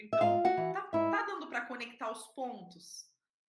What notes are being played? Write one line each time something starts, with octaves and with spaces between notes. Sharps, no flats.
E5
G#2 F4 F5
F#4 F#5
E3
G#2 E4 E5